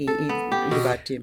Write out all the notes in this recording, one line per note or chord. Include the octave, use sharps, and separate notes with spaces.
A4
B3
G4
B2